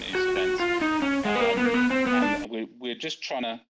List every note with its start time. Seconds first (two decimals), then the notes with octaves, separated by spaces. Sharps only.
0.15 F#4
0.37 F#4
0.60 F4
0.81 D#4
1.02 C#4
1.25 G#3
1.36 B3
1.41 A#3
1.57 B3
1.65 A#3
1.74 B3
1.90 C4
2.06 B3
2.22 D4